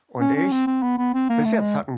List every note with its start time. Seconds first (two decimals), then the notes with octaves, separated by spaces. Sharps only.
0.21 C#4
0.36 C#4
0.52 C4
0.67 C4
0.83 B3
0.98 B3
1.14 C4
1.30 A#3
1.45 A3
1.60 G#3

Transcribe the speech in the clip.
Und ich? Bis jetzt hatten